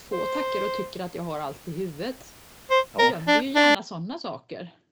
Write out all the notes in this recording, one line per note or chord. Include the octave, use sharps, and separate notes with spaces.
C5
C5
A#4
D4
D4